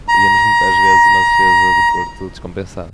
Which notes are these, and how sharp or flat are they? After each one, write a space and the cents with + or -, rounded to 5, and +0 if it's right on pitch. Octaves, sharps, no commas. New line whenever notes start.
A#5 +25